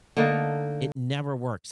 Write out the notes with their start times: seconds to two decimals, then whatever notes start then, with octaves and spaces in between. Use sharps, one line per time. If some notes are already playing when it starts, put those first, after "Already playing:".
0.17 D3 A3 A#3 D#4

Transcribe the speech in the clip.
it never works.